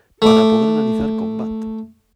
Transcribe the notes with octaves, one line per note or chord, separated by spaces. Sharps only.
A3 D6